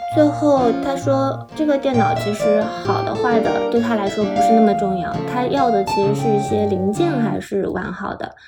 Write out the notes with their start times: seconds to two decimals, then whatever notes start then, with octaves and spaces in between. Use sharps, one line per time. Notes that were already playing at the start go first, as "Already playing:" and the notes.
Already playing: F5
0.12 A#2
0.57 F3 C#4 F4
1.02 A#2
1.49 F3 A#3
1.93 A#2 G5
2.16 E5
2.39 F3 A#3 D5
2.61 F4
2.85 A2 G4
3.15 A4
3.30 G3 A#3 D4
3.45 A#4
3.76 A2 C#5
4.07 E5
4.21 G3 A#3 D4
4.36 F5
4.67 E2
5.12 C#3 F3 A3
5.57 E2 F5
5.87 A5
6.03 C#3 F3 A3
6.19 G5
6.48 G2
6.95 D3 G3 D4 F4